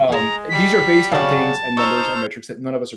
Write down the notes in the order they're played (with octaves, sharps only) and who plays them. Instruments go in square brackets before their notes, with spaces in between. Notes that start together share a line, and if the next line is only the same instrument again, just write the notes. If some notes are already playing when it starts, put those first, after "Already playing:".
[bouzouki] G#3 [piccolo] A#5
[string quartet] F#3 G3 [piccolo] B6
[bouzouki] C#3 F#4 [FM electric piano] C#5 D5 F5 [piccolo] A5
[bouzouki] D#4 [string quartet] C5 F6 G6 [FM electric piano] C#6 E6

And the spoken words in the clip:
Um, these are based on things and numbers and metrics that none of us are